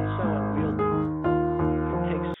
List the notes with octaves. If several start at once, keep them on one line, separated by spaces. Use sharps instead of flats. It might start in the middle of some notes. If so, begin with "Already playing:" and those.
Already playing: G#1
G#2
D#2
G#4
D#3
D#2 F4
D#2
F3